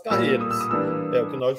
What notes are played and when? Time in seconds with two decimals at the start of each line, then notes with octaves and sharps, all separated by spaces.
0.10 A#2 G3 A#3 E6
0.41 D#6
0.51 E6
0.61 D#6
0.71 E3 G3 A#3 D4 E6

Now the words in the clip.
carreiras. É o que nós